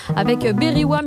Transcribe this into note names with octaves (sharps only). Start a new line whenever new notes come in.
D#3
B3
B2
B3
D#3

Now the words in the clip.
avec euh, Berry Wham.